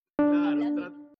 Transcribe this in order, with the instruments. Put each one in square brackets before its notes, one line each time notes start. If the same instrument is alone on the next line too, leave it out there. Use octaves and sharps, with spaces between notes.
[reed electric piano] D4